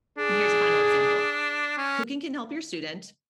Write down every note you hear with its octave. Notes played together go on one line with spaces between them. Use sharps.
D4 G#4
C#4